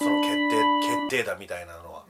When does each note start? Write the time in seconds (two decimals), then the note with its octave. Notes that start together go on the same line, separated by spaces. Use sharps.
0.01 D4 B5